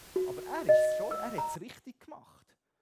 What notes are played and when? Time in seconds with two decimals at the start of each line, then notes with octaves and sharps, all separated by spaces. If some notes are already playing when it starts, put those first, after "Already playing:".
0.16 F#4
0.69 D#5
1.11 E6
1.38 A#5